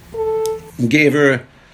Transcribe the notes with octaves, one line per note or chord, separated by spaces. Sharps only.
A4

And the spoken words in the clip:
and gave her